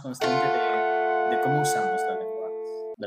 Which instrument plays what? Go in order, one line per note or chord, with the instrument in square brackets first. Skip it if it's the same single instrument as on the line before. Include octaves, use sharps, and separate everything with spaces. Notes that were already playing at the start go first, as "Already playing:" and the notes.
[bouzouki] A3 F4 [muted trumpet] F#5